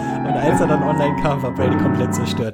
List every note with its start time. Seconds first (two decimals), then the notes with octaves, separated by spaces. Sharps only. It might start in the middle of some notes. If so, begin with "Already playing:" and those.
Already playing: D2 C3 E3 A3 G#5
0.10 G5
0.28 F#5
0.42 A5
0.47 F2 C#3 F#3 G#5
0.65 G#5
0.84 A#5
1.03 B5
1.58 G2 D#3 F#3 A3
2.13 B5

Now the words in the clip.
Und als er dann online kam, war Brady komplett zerstört.